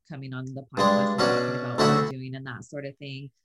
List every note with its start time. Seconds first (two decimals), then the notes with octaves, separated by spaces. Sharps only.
0.77 G2 G#3 D4
1.19 B2 C#4 D4 F#4
1.78 D2 A3 D4 E4 F#4 E5